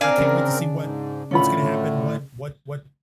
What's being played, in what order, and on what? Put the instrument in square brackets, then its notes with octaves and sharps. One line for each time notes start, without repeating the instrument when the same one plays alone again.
[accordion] C4 A#4 [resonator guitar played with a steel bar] D4 F5 G#5
[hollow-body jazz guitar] C#3
[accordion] G#2
[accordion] A2 D3 A3 [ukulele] C#4 F4 B5